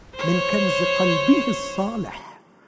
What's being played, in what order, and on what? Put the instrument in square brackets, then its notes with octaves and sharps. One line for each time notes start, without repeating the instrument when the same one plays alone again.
[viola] C5 C#5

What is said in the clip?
من كنز قلبه الصالح.